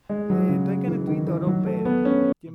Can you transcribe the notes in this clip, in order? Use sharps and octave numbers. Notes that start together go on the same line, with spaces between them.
G#3
F#3
C#3
E3
D#3
E3
F#3
A3
B3
C#4